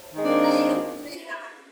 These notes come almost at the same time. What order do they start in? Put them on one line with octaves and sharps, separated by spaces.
D#3 G#3 C4 D4 A#3